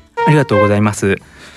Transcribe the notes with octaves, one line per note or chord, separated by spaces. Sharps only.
A#4
C5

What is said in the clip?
ありがとうございます。